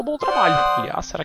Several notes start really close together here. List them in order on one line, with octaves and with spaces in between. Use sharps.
C6 C5 D5 F#5 D#6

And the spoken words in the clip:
um bom trabalho. Aliás, será